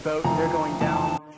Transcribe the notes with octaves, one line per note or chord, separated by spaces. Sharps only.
F2 E3 A3 A#5
F2 E3 A3 A5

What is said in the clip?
boat, they're going down.